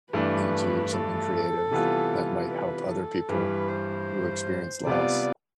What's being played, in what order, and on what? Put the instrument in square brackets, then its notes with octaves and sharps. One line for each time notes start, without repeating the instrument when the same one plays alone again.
[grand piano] G2 E3 A3 D4 [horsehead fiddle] B4
[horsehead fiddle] A4
[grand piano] C3 E3 G3 B3 F4
[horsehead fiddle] B4
A4
[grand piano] G2 E3 G3 [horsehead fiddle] B4
[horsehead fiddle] C5
[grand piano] C3 G3 B3 F4 [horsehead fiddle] D5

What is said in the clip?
into something creative that might help other people who experience loss.